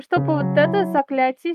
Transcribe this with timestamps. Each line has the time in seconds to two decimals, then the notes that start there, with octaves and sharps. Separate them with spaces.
0.16 C#3
0.40 F#3
0.65 E4